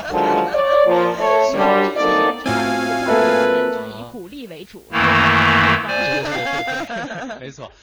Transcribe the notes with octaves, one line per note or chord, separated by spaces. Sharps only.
D3 D#3 F3 F#3 G#3
C#5 D5
A#2 F3
A3 C#5
F#2 D3 G3
F#2 A#3 C4 D#4 A4 D5
A2 C4 F4 F#4 F5 G#5
A#3 A4 B4 E5
F#2 D#3 E3 A3 A#3 E4
C5 D5 G#5
F5